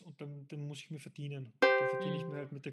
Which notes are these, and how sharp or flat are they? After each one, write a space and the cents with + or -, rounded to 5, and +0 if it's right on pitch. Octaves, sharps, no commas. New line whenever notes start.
G4 +0 C5 -10